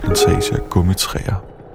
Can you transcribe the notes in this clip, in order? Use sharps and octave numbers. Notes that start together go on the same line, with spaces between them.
D#4
G#4
F#5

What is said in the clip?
plantage af gummitræer.